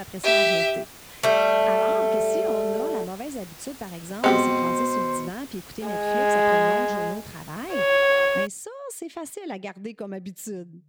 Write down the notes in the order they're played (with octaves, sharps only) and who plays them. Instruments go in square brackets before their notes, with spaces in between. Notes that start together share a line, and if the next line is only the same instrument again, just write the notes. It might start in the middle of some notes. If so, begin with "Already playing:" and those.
[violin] G4 E5
[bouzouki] G3 A3
[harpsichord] B2 [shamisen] G#3 C4 G4 [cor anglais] C5
[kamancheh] G#3
C#5